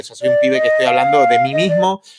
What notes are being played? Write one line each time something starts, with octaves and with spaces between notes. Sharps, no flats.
D5
D#5
F5
D#5
D5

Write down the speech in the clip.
O sea, soy un pibe que estoy hablando de mí mismo,